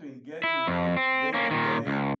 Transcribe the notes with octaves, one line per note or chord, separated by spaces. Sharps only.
E4
F2
C4
A#3 C#4
A#2 D#3
C#2